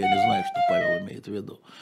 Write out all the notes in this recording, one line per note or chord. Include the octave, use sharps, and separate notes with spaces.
F#5
F5
F#5
G5
F5
E5
D#5